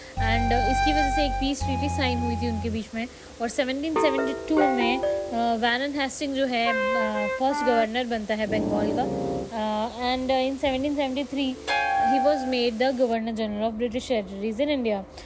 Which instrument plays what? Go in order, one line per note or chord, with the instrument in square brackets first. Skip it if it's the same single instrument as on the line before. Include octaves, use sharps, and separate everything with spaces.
[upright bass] F#1 [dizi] G5
[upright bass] F2 [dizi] G#5
[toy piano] E4 G4 A4
B4 E5
G4 C5 F5 G5
F4
D5
[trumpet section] C5
C5
D4
[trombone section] A#1 F2 A2 G3 D4 D#4
C2 F2 C#3 F3 G3 A#3
[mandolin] C#5 F5 G5 G#5